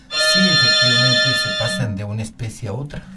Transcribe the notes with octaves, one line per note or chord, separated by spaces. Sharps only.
D#5 F6 A6